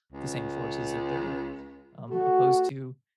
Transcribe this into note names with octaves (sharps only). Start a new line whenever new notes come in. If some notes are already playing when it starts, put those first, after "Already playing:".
C#2
A3 F#4